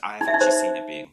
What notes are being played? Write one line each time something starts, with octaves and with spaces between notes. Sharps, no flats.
D#4
E5
D#4
C5